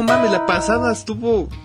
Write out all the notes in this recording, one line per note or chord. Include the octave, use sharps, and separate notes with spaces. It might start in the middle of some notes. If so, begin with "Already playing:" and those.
D#4 E4 B4